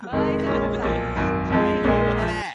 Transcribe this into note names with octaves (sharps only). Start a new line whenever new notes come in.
F1 F2 D#3 G#3
A#1 A#2 G#3 C#4
B1 A#2 F3
G#1 F#2 D#3
F2 F3 G#3
A#1 A#2 G#3
F3